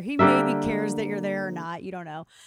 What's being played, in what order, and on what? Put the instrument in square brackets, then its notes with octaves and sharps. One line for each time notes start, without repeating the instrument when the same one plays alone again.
[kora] D3 G3 A#3 E5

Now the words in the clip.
He maybe cares that you're there or not you don't know.